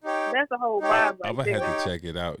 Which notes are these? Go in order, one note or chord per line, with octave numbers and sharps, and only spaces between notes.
D#4 G4 C#5 G5
D#4 G4 C#5 G5
D#4 G4 C#5 G5